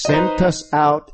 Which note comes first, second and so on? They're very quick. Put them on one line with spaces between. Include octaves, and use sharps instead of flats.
D#5 C5 D#4 B4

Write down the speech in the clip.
sent us out